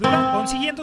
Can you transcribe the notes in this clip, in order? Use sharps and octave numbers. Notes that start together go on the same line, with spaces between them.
C4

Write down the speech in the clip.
dura, consiguiendo